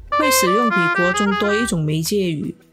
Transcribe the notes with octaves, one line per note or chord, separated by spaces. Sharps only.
D5
C5
D5
F4
G4
G#4
A#4
G#4
F4
G4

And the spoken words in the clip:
会使用比国中多一种媒介语，